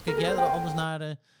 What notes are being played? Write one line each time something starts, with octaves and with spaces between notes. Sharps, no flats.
A#4
G#4
C5
G5